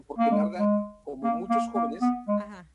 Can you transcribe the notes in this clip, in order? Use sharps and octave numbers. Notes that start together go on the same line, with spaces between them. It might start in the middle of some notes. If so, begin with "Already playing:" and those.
A#3
G#3
G#3
A#3
A#3
A#3
B3
G#3